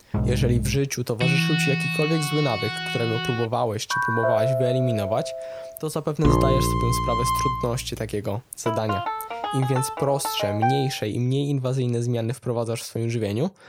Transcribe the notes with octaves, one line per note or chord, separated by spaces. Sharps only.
B1 G#2
E3 F#4
B5 C#6 F#6 G6
C5 E5
A#1 C6
E4
F4
A4
A#3
G#4
G#4
A4
E3
A4
G#3
G5